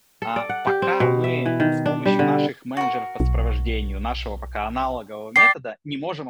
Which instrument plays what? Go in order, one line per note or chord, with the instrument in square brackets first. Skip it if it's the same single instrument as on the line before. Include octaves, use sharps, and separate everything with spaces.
[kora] A4
D5
F#5
G4
C4
B2
E5
E3
D#3
D4
G3
D3
[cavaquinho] F#4 A#4
[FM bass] B1
[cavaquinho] D5 G5 [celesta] C7